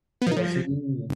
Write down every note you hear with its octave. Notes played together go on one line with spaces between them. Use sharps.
B3
F3
D#4
F3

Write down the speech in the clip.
Pero sí,